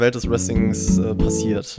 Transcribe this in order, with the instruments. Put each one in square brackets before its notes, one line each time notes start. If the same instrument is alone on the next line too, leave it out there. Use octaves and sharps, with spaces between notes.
[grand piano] F#2 [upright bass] B3
[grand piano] E3 A3 [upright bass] G3
[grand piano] F#2 [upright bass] F#3
[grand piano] E3 A3 [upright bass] C#4